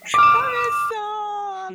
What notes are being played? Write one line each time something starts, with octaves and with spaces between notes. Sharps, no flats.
D6 F6 E7